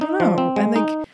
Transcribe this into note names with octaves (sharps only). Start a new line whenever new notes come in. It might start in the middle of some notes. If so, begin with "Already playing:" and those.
D#4
F3
C4
G#3
D#4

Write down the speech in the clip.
don't know. And like